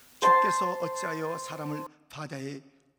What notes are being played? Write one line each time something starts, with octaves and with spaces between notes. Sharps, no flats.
C5 A5 C6